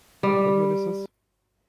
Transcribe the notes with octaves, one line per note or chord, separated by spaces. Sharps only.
G3